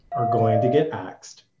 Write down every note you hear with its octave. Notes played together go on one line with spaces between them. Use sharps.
F5
D#5
D5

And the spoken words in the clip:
are going to get axed